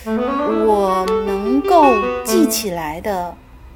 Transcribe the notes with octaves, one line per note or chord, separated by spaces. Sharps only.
A3
B3
C#4
D4
E4
G4
F#4
A4
G4
G4
G4
F#4
B3
A3